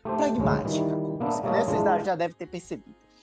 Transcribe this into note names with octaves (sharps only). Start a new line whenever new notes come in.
A3 G4 C5
A1 D2 G#3 C#4
D#3 E3 G3
A#3 B3 D4 E5
G3 A3 A#3 C#5 D#5 E5
E3 G#3 D4 F4